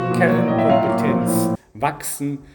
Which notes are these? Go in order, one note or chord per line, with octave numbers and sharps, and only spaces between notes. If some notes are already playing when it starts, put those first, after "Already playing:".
Already playing: B2 F3 F#4 F#5
A#2
F#3 C#5
D5
A2 D#5
E5
F#3 F4 F5
A#2
F3
A2